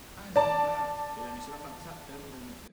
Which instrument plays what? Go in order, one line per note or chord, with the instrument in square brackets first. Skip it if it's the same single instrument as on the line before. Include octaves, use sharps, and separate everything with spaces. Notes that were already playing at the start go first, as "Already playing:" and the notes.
[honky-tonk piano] D5 A5